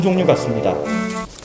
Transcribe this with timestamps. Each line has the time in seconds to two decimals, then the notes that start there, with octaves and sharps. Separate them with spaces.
0.14 D2 B2 D4
0.85 F#3 A3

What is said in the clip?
종류 같습니다.